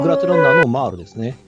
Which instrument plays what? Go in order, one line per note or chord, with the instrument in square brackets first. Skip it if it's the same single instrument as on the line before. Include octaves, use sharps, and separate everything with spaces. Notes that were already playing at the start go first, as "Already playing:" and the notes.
Already playing: [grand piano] C#4
[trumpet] B4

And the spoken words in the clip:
グラスランナーのマールですね。